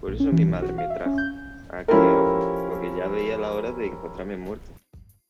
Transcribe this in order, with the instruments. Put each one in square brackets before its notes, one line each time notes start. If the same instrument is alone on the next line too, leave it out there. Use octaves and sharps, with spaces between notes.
[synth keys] A#1
C#4
E3
B1
F#4
F5
E5
C#4
G6
[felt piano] F3 C#4 E4 G4 A4 A#4